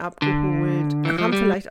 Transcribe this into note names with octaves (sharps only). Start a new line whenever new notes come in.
D3
E3
F3
G3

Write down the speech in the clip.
abgeholt, haben vielleicht